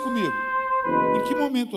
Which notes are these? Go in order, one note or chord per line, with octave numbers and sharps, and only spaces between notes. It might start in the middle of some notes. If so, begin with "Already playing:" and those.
Already playing: C5
F#1 E2 B2 B4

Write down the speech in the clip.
comigo: em que momento